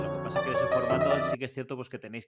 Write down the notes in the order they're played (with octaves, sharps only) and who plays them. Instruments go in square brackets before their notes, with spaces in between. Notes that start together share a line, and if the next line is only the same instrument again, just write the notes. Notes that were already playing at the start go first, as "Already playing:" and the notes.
Already playing: [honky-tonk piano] F2 D3 F#3 C#5
D5
C#5
D#5
F2 D3 F#3 E5
D#5
D5